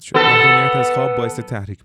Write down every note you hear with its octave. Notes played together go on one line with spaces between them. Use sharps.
B3 A4